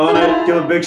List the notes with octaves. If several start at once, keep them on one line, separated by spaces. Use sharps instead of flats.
G#4
D#4
F4
E4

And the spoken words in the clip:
want to give a big